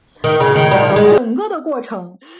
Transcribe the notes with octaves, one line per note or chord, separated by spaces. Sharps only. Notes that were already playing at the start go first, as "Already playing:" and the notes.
D#3
C#3
D#3
G3
G#3